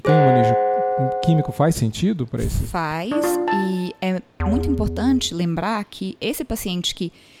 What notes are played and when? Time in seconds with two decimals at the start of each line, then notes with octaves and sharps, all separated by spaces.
0.05 G#4 C5 F#5
3.11 D4
3.24 F4
3.48 A5
4.40 E2